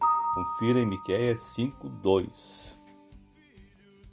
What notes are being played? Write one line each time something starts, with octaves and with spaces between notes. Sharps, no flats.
A#5 D#6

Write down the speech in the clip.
Confira em Miqueias 5:2.